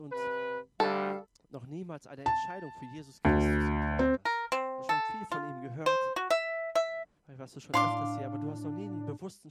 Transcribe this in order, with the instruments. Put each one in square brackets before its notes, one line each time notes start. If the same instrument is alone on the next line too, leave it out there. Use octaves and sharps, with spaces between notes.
[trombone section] C3 B4
[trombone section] D2 [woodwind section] G3 F5 [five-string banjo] A4
[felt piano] A5
D2
C4
[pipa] A#4
C4
A4
F4
C5
F#4
E5
E5
[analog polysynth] A2 D4 [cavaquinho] F5 C6 D6